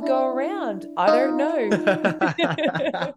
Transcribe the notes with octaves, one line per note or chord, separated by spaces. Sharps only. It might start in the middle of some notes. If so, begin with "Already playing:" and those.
Already playing: D4 E4
D#4 F4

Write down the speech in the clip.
go around? I don't know.